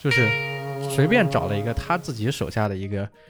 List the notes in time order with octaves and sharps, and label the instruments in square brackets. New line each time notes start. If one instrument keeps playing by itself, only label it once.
[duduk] C#3 [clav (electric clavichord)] A#4